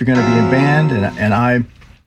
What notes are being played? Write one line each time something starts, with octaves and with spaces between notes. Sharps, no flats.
E2 B2 F3 F#3 F4 E5 E6